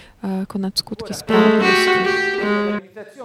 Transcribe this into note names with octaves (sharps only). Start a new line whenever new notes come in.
G#3 A3
F#4 G4
G4
G#3